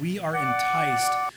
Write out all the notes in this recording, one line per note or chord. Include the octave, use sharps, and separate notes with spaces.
D5 F#5